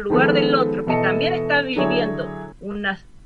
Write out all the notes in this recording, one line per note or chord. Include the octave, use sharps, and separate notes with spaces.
D#3 F3 G#3 B3 A4
B2 E3 A4 D#5 A5 C#7
D3 F#3 D4 E4 G#4 C#5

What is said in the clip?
lugar del otro que también está viviendo una